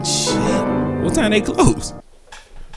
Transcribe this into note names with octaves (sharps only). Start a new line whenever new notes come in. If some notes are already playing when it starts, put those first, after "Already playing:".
Already playing: D2 D3 F3 G#4
C2 B2 G#3 B3 A4 B4
C5 D5
F#2 D3 G3 B3
A#1 G#2 F3 A#3